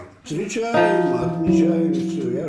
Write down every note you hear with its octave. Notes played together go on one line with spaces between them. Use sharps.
F3 D#4
E3
F#3 E4